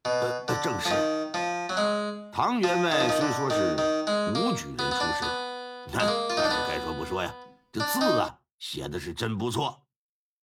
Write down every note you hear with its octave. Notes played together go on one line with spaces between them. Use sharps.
B2
D3
F3
D#3
F3
F#3
G#3
F3
D#3
F3
D#3
D3
D#3
D#3
G#3
A#3
B3
B3
D4
B3
G#3
A#3
F4
D#4
D4
B3
D4
D#4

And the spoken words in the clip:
呃呃，正是。唐员外虽说是武举人出身，哼，但是该说不说呀，这字啊写的是真不错。